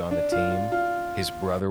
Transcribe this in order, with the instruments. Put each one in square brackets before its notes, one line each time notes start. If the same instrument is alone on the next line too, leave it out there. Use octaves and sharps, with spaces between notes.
[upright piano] D4
F4
F4
F4